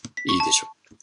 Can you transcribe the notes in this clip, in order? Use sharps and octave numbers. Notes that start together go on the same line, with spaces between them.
B6
C#6
A5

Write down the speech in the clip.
いいでしょ。